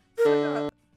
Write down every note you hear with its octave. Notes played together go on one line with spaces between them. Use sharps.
A#4
D3 A4